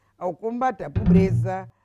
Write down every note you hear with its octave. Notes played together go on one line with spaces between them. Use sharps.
F#2
F3
F#2
A#2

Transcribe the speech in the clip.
ao combate à pobreza,